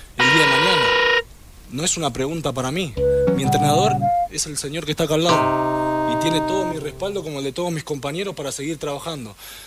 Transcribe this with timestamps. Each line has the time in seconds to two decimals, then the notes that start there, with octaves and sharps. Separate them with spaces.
0.20 A#4 B4
2.97 C#2 B4
3.27 E3 F#3 C#4
3.45 A#2 C#3 G3 F#5
4.01 F5
5.29 C3 D#4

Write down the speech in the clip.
el día de mañana. No es una pregunta para mí. Mi entrenador es el señor que está acá al lado y tiene todo mi respaldo como el de todos mis compañeros para seguir trabajando